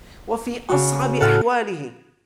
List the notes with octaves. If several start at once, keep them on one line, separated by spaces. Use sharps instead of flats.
C#3 F#4
A2 A4 F#5 F6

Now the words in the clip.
وفي أصعب أحواله